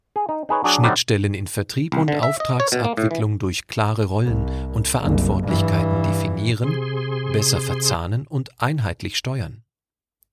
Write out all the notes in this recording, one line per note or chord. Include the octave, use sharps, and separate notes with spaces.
G#4
D#4
D#4 G#4 B4 C#5
F#3 D4 F#4 G#4
D3 F#3 G3 C4 D4 D#4
C2
D3
E5
D#5
C#5
B2
A#3
A2
E3
C2
F#1 C2
G2 E3
C3 G#4 C6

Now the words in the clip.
Schnittstellen in Vertrieb und Auftragsabwicklung durch klare Rollen und Verantwortlichkeiten definieren, besser verzahnen und einheitlich steuern